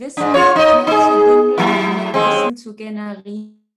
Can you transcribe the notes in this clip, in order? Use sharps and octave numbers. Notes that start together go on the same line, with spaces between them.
G#2 D4
F4 C#5
D#4 D#5
D#4 G#4
F#3 E4
D#2 G#3 C4